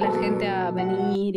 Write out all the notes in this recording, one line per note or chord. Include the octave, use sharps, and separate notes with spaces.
B2 F#3 A#3 A4 A5
F#4 F#5